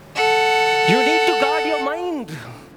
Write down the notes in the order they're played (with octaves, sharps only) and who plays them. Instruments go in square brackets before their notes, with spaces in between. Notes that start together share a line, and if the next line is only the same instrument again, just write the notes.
[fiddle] A4 F#5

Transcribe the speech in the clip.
You need to guard your mind.